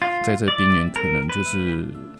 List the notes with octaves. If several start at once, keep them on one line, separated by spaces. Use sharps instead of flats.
F4
D5
A#4
B4